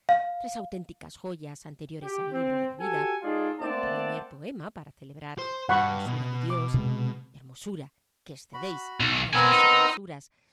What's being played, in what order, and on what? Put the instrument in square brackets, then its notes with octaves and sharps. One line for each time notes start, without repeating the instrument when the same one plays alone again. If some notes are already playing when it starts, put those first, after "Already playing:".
[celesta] F5
[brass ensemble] G4
C4
F#4 G4 A4 G5 G#5
G#3 D#4 F4 G#4 A4 D5
A3 A#3 C4 D5 F#5 A5
[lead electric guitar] C5
[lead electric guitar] G2 [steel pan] F#5 B5 C#6
[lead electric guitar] B2
[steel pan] D6
[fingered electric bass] C3 G#3
[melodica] F#4 B5
[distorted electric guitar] B1
[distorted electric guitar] B2 G#5 [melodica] B3 C4 A#4
[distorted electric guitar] D#4